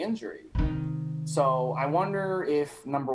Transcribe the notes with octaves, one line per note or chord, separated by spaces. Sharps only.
C3 D#3